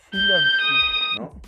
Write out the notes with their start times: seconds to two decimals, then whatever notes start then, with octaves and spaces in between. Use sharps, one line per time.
0.15 G6
0.61 D#6